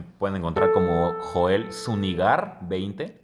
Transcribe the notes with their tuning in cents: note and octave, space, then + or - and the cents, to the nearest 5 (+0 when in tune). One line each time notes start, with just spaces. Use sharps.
A4 +0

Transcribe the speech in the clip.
pueden encontrar como Joel Zunigar 20.